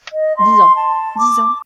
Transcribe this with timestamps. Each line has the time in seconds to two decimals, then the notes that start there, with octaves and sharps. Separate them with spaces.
0.13 D#5
0.37 C6
0.76 A5
1.19 D6